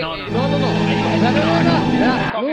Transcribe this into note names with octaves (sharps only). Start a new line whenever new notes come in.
A2 E3 G#3 G5 A5
G#5 A#5
G5 A5
C3 D#3 G3 B3